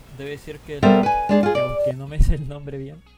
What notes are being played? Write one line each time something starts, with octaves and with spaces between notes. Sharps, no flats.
G3 B3 A4 A#4 C5 E5
B4 G#5
G#3 D4 G#4
F4 G#4
D5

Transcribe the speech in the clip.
debe decir que, el, que aunque no me sé el nombre bien,